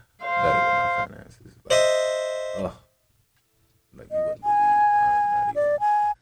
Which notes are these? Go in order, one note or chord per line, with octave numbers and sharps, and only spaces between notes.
C5 F5
C5 D#5 E5 D#6
D#5
G#5
D5
G#5